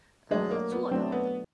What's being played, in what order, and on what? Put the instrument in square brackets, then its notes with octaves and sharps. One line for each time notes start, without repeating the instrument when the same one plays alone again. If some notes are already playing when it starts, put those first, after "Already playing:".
[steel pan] F#3 A3 D4 [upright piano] G#3
[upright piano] A#3
B3
[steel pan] F#3 A3 D4 [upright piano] C4
[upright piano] B3